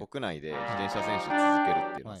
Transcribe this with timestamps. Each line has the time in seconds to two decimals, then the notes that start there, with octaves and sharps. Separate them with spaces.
0.50 A#2 G3
0.91 F3 G3 D#4
1.29 D4 G5
1.64 E2 F#3 G4